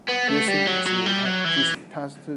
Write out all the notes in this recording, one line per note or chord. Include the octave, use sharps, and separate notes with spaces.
B3
A3
G3
F#3
F#3
G3
F#3
E3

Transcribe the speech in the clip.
耶稣也是犹太，就是他是